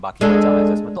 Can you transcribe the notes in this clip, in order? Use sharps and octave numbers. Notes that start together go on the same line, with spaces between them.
G#3 D4 A4